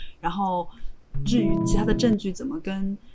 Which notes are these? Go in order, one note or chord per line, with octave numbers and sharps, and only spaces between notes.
C#3
G#3
E4
F3
B2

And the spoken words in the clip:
然后至于其他的证据怎么跟